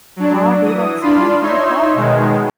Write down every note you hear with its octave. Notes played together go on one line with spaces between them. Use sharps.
F#3 D4
E3 D#6
D4 F4 B5 C6
D#4 C#5 E5 C6
B2 D#3 G#3